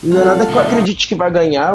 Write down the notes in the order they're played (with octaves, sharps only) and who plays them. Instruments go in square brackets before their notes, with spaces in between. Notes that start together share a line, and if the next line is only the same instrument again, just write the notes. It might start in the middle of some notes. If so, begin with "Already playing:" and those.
[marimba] G3 C4 [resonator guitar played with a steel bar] F4 F#5 [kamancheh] A4 F5
[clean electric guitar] C3 D#3 A3